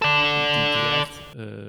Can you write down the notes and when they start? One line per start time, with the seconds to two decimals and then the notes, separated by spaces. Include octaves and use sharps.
0.02 A4 D5